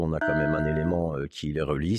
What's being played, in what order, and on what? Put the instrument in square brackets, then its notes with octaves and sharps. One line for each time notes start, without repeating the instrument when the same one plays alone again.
[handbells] D#4 E5 F#6 G6